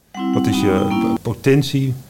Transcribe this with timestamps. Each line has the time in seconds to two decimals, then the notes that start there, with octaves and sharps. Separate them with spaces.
0.14 G3 C4 E4 F#5
0.34 F#5
0.53 G3 B3 D#4 F#4 G5
0.65 G5
0.78 G5
0.91 A#3 C#4 E4 G5